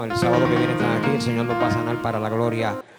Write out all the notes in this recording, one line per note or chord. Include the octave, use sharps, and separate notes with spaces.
F4
F3
D#3
D#3
D#3
G#3
A#3
F4
D#4
F4
D#4
C4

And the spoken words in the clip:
El sábado que viene están aquí. El Señor los va a sanar para la gloria